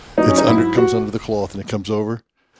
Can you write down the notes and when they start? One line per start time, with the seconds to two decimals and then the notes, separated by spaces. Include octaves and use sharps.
0.18 F#3 D#4
0.29 C#4
0.38 D#4
0.47 G#2 E4
0.77 F#4